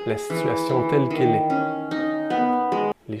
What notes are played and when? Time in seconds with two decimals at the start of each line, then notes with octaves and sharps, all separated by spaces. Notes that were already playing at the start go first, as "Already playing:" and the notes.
Already playing: G#4
0.30 E3
0.69 E3
1.10 D#3
1.50 C#4
1.91 D#4
2.30 B3
2.72 G#3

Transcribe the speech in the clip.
la situation telle qu'elle est, les